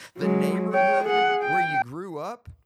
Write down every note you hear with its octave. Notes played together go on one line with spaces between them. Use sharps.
F#3 G#3
C#5 G5
G#4 F#5
G5